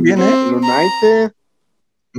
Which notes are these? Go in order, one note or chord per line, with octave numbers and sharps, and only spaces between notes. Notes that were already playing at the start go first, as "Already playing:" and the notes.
C4
A#5